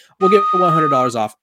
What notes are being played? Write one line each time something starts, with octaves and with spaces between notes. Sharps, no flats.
D#6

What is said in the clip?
will get $100 off